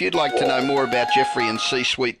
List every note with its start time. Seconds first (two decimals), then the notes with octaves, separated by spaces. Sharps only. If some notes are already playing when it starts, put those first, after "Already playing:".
0.14 F#5
0.29 F#5
0.45 F5
0.61 F5
0.77 F#5
0.92 G#5
1.08 G#5
1.24 F5
1.40 D#5
1.56 F5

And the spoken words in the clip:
you'd like to know more about Jeffrey and C Suite